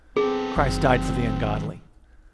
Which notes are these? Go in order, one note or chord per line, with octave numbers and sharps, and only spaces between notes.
B3 C4 G#4 A4
F#1 D#3 F#3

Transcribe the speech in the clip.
Christ died for the ungodly.